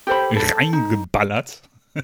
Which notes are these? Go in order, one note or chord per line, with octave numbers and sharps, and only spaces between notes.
G4 A4 C5 B5
A4
D#4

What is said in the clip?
reingeballert.